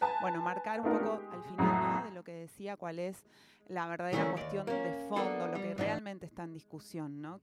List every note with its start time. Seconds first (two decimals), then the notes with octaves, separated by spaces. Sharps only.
0.01 B4 G#5 A5
0.83 A3 B3 D4 D#4 F4 A#4
1.00 G#3 G4
1.58 F2 A2 E3 F#3 G#3
4.12 D2 E3 G3 A3 A#3 C#4
4.37 D#2 D5
4.67 A#3 C#4
5.16 A#3 B3 D4 A4
5.55 G3
5.78 G#2 E3 D4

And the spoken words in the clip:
Bueno, marcar un poco al final, ¿no? De lo que decía, cuál es la verdadera cuestión de fondo, lo que realmente está en discusión, ¿no?